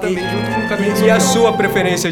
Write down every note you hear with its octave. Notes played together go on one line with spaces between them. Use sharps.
A2 F3 A#3 G#5
A5
A2 F#3 A3 C4
G5
C3 E3 A3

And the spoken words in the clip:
também e, junto com o cabelo E, e a sua preferência